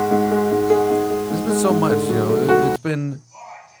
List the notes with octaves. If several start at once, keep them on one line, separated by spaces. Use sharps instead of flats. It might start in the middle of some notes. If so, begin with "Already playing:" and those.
Already playing: G#2 G#3 F#4
G#2
G#3
G#2
G#3 G#4
G#2
G#3
G#2
G#3
G#2
D3
F#3
A3
D2 F#4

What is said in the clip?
There's been so much, you know. it- It's been,